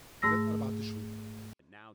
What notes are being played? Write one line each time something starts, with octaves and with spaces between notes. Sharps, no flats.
G#2 A3 E6 A#6